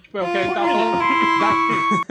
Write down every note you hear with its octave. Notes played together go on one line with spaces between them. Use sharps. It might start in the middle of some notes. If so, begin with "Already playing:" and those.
F4
F4 A#5
E4 C6
C#6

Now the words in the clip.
Tipo, é o que a gente tava falando da-